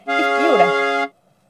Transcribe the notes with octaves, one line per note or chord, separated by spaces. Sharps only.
C#4 G#4 F5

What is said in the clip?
ikke gjorde det.